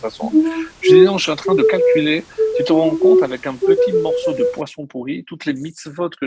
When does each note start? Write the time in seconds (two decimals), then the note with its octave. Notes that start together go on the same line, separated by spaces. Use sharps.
0.22 A3
0.32 D#4
0.42 E4
0.84 F#4
1.45 G4
1.61 A4
1.76 B4
2.38 A4
2.54 B4
2.70 E4
2.84 E4
3.00 F#4
3.62 G4
3.77 B4
3.92 A4
4.08 B4
4.23 C5
4.39 B4